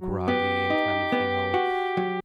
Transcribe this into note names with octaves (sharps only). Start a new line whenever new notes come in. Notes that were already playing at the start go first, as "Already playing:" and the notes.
Already playing: F#3
B3 G4
D#4
B3
F#4
F#3